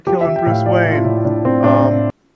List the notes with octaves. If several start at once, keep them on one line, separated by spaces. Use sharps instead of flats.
F3 G4
E5
F3
G5
A2 F5
F3 D5
F3
F4
E4
A2
A2 D4
A2 C4
A2 D4
A2